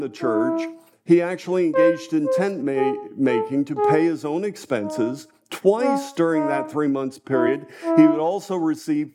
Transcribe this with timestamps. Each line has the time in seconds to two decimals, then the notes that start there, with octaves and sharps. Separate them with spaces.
0.21 E4
1.74 C5
2.25 C5
2.76 G#4
3.27 A4
3.77 G#4
4.79 D#4
5.81 C#4
6.32 D#4
7.33 E4
7.84 E4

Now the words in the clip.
the church, he actually engaged in tent making to pay his own expenses. Twice during that three months period, he would also receive